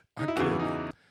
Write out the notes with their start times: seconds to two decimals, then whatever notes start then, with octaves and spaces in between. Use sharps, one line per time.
0.19 D#4
0.28 E4
0.36 E2 C#3 E3 F#4
0.59 D#4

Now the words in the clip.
hann gleði mig.